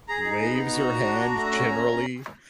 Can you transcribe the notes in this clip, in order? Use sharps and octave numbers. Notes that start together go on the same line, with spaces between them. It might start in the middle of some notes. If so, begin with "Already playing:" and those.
G#4 A#5
D#4
B3
D#4
F#4
F#4
D4
F#4
A3
C#4
C#4
C#4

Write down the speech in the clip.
waves her hand generally